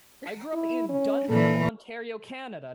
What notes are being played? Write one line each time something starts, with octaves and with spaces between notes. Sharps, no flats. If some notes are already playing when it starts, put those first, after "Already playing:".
E4
C#4
A#2 E3 A4